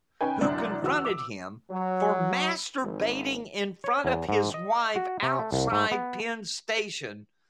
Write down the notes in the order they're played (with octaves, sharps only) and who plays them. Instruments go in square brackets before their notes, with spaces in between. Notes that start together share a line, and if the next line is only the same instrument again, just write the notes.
[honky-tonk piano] C#4 D#4 B4 G5 G#5
C2 F#2 D4
E2 F#4 E6
D6 E6
[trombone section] F#3
G#1
[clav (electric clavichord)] C#5
E2
G#2
D#5
F#4
C3
A3
C2
G#2
B3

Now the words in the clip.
who confronted him for masturbating in front of his wife outside Penn Station